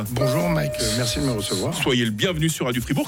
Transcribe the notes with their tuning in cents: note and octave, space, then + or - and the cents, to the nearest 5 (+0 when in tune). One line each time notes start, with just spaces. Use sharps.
D#5 -35